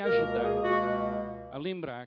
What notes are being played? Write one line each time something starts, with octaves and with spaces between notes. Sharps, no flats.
C#2 B2 A#3 A#4
A#4
G#4
C#2 B2 A#3 F#4